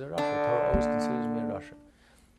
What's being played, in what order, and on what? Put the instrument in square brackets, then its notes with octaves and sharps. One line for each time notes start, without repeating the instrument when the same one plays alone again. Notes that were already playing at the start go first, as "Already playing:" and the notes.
[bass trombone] D3 [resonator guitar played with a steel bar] D4
[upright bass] A#3